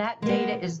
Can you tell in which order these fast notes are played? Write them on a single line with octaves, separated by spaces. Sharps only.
G#3 A#3 B3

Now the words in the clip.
that data is